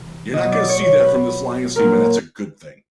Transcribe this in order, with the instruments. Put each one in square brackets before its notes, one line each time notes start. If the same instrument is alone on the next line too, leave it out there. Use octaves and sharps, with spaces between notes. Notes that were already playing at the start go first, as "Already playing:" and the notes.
Already playing: [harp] C3 E3
B2 F#3 D#5
D5
C#5
B4
A#2 F#3 A#4